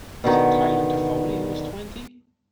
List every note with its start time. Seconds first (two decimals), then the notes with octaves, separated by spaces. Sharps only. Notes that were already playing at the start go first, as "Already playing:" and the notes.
0.24 B2 D3 D#3 B3